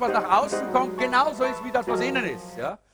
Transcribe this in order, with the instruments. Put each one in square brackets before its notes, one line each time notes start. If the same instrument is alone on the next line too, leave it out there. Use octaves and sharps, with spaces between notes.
[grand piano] G3 [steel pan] D#4 G4 C5 D#5 F#5
[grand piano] G#3
[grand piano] G3 [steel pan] D#4 G4 C5 D#5 F#5
[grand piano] F#3
[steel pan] B4 E5 A5 C#6
B4 E5 A5 C#6
[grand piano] F#3 [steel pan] F#4 A#4 D#5 G#5
[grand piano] F3